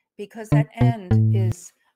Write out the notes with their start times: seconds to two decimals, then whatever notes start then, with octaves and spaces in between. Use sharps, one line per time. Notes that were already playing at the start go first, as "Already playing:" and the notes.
0.52 D3
0.81 B2
1.11 A2